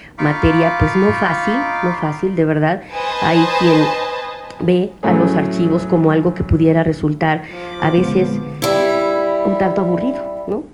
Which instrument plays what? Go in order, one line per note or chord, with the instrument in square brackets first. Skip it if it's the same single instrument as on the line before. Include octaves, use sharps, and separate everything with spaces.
[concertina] D#4 F4 F5 B5 C#6 D6
[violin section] B4 C5 D#5 G#5 A5
[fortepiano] A2 F#3 A3 C#4 G#4
[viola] F3 D6
[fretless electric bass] A#1 B3 [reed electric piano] D3 G#3
[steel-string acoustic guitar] G3 E4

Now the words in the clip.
materia, pues no fácil, no fácil, de verdad. Hay quien ve a los archivos como algo que pudiera resultar a veces un tanto aburrido, ¿no?